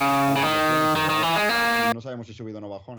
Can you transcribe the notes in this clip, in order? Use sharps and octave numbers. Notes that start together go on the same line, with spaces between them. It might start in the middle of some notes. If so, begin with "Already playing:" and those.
Already playing: C#3
C#3
D#3
D#3
D#3
E3
G#3
A#3